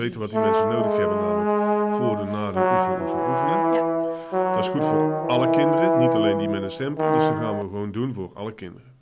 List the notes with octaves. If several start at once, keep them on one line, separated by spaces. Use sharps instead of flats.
A3
G#3
F#3
E3
F#3
D#3
E3
D#3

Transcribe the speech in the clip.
weten wat die mensen nodig hebben, namelijk voordoen, nadoen, oefenen, oefenen, oefenen. Ja, Dat is goed voor alle kinderen, niet alleen die met een stempel, dus dat gaan we gewoon doen voor alle kinderen.